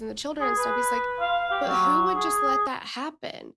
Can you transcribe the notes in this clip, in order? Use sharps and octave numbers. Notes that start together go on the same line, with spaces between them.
G#4
B4
F5
G4
F#3
G#4